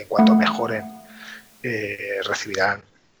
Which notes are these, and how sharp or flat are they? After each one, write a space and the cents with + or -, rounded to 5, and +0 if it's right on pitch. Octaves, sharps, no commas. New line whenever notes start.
A3 +0 F#5 +0